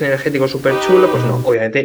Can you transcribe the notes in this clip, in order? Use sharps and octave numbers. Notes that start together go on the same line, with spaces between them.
D#4 G4 B4
B2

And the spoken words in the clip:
energético súper chulo, pues no, obviamente